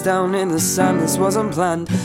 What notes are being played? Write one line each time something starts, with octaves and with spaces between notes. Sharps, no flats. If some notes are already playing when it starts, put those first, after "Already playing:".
Already playing: F3 A#3 D4 G4
C#3 F#3 A3 D4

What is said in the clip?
down in the sand. This wasn't planned.